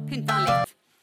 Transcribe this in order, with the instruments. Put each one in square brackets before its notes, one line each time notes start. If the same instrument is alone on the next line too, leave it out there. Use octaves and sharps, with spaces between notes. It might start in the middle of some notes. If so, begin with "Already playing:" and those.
Already playing: [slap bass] D3 A3 D4
[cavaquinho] E5 G5
[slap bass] C3 F3 [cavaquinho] D5 F5